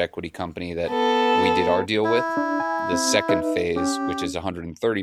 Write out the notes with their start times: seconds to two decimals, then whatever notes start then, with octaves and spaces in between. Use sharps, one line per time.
0.89 B3 A4
2.04 E4
2.37 D4
2.60 G#5
2.93 C4
3.29 D#4 B4 E5
3.76 C#4 G4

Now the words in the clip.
equity company that we did our deal with. The second phase, which is 130